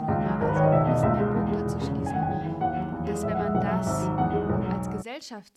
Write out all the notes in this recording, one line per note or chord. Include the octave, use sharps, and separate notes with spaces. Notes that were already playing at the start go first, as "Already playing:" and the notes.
Already playing: D#3
C#2
F#3
G#1 A#4
B4
D#3 C#5
D#5
E1 E5
B2 D#5
C#2 E5
G#3
E2
G#3
E1
C#3
F#1
G#5
D#3 F#5
G#5
F#1
E3
D#2 F#5
F#3
E2
G#3
A#1 E5
F#5
G#3
E5
B1 F#5
E5
F#3
G#1 E5
F#3
E2 F#5
G#3
B1
F#3